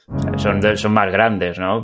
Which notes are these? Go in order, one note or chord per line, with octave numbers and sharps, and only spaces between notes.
F#1 E2 C#3 G#3